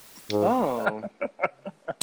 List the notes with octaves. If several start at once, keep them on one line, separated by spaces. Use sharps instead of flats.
G#2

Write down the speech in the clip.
Oh,